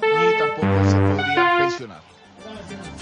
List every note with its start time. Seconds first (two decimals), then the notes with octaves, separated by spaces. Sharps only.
0.02 A4
0.62 G2
1.18 F#5
1.37 F4